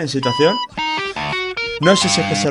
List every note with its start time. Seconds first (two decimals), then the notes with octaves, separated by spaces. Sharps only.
0.23 B5
0.79 D#4
0.97 G4
1.16 D2
1.32 F#4
1.57 A#4
1.83 C6
2.00 G2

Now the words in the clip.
en situación. No sé si es que se